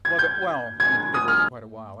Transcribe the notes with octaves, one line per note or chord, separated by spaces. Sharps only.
G#6
G6
G#6
D#6
F6